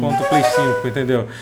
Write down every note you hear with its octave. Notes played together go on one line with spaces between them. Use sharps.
G5
C#5
F#5
D#5
B4